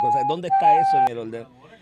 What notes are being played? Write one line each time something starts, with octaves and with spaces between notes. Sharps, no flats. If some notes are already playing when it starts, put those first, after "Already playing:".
Already playing: G#5
G5
G#5
G5